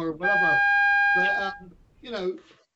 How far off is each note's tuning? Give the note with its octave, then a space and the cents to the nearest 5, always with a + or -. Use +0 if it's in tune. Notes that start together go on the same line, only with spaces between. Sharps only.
G#5 -45